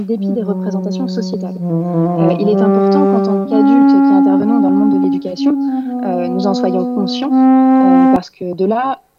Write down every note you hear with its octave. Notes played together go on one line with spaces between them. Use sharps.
G3
F#3
F3
E3
F3
E3
F3
E3
F3
F3
G3
C#4
C#4
C#4
C#4
C4
B3
C4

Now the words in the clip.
dépit des représentations sociétales. Il est important qu'en tant qu'adultes qui intervenons dans le monde de l'éducation, nous en soyons conscients, parce que de là